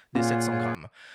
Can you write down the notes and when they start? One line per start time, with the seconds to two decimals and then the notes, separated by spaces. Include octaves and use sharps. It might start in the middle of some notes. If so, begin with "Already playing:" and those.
0.14 A#2 F4 G#4 C#5 F#5